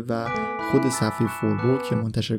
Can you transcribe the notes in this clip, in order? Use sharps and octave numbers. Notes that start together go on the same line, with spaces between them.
C#4
B3 G#5 D6 F#6 B6 D7
A3
B3
E4 B5 F#6 B6 D7
E4
A5 E6 A6
C#6 F#6 C#7 E7
B3 A5 D6 F#6 C#7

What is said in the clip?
و خود صفحه فوربو که منتشر